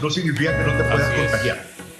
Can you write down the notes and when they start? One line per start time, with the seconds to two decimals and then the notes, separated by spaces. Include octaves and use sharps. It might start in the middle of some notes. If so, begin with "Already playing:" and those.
0.47 C#2 A#2 C#5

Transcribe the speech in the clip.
no significa que no te puedas contagiar.